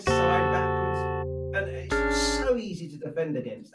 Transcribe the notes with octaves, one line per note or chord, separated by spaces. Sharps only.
E2 C#3 A#3 F#4 G4 A4 C5
G#1 C#4 D4 G#4 F6